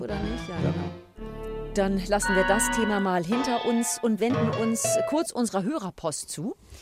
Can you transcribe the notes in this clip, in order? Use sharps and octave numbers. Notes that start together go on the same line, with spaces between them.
C2 D#3 G5
A1 E3 G#6
D6
F#2 F3
D1 A3
B3 C#5 A#5 B5 F#6
F#3 A#3 B3 B4 A5
G#2 D#3
C#5
E5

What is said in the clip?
oder nicht? Ja, ja, genau. Dann lassen wir das Thema mal hinter uns und wenden uns kurz unserer Hörerpost zu.